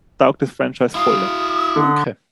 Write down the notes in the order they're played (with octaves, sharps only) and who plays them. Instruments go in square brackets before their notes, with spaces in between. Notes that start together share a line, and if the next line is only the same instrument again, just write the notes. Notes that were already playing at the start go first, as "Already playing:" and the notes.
[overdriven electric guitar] E4 F5 [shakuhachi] D#6
[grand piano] D3